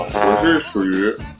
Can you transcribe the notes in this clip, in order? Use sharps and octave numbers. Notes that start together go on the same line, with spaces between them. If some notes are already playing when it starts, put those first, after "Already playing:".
G#2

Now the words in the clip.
我是属于，